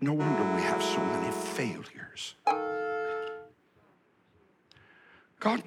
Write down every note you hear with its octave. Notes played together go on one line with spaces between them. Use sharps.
F#3 G#3 A3 E4
D#3 A4 F5 G5 G#5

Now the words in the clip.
No wonder we have so many failures. God